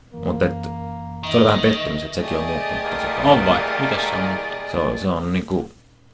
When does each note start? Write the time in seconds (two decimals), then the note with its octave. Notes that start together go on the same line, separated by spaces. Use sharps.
0.14 F#2 E3 A#3
1.23 D#3 D#5 E5
2.20 A3 G4 G#4 D5 D#5
2.81 E2 G3 A#3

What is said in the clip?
Mutta et, se oli vähän pettymys, että sekin on muuttunut tosi paljon. On vai, miten se on muuttunut? Se on, se on niin kuin,